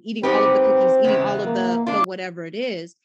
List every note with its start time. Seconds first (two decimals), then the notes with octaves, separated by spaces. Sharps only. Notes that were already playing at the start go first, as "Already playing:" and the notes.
0.23 G3 B3 C4 D#4 G4 B4
1.04 E2 C#3 E3 G#3 B3
1.46 A#3
1.87 D4 F4